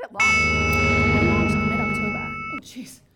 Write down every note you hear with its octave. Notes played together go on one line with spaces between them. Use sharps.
G1 D#2 G#3 E6 C#7 E7